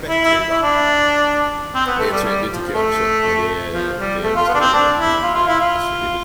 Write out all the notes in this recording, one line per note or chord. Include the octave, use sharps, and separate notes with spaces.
E4
E4
E4
D4
C4
B3
A3
G3
G3
F3
A3
F3
G3
A3
F4
B3
D4
C4
D4
E4
F4
F4
E4
F4